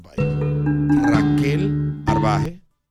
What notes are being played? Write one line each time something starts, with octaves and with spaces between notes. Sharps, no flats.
D2 D3 G#3 B4
A4
D4
D4
C#4
D4
D2 D3 G#3
D2 D3 G#3 E4